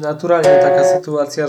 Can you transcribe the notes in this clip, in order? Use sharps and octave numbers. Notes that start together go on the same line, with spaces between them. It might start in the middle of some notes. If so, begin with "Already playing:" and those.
F3 F#3 C#5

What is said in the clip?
naturalnie taka sytuacja,